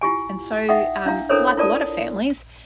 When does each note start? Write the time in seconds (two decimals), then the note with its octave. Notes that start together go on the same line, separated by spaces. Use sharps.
0.01 E4 F4 G4 G#5
0.69 D#4 E5 F#5 G5 D#6
1.05 D4 E4 F5 A#5
1.29 D4 E4 A4 A#4 C5 C#5
1.57 E4 F4 A#4 D5 A5 D#6